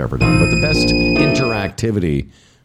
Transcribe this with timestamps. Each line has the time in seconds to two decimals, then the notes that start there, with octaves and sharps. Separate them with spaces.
0.21 A1 F3 C4 D#4 D#7
0.74 A#1
1.15 A3 D#4 G4